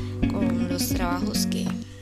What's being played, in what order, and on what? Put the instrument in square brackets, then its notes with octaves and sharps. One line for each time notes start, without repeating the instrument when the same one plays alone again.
[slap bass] A#1 G#2 A#3 C#4
A#3 C#4
B3
C#4
B3
C#4
B3
C#4
G#3 B3
F#3 A#3